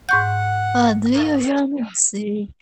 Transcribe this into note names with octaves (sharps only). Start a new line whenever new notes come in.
G#2 F#5 C#6 G6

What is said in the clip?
Ah, daí eu já não sei.